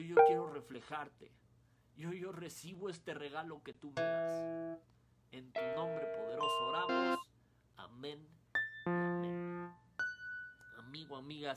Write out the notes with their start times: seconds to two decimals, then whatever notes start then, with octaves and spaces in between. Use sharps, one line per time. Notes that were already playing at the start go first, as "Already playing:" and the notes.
0.17 A#4 G5
3.97 E3
5.56 A#4 E5
6.41 C6 F7
6.89 C4 F4
8.55 A6
8.86 F3
9.99 F#6